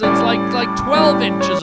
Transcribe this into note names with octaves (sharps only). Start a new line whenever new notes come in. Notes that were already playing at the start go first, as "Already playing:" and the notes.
A2 G3 C#4 D5
A2 G3 C#4 D5
C#5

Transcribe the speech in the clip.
it's like like 12 inches